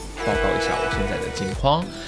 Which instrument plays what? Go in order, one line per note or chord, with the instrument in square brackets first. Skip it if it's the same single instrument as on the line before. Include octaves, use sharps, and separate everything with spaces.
[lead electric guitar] E3 [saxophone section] E4 [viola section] A#4 B4 F#5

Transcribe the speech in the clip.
报告一下我现在的近况，